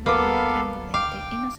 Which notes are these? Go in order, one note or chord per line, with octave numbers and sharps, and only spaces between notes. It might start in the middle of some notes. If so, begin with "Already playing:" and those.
A#3 B3 A4 B4 F5 D6
F5 G5 D6